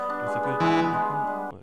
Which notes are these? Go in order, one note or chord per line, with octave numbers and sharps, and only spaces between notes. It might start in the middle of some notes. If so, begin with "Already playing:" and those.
Already playing: G3 B3
D4
G#3
B3
E3 G#3
B3
G#3
D4
G3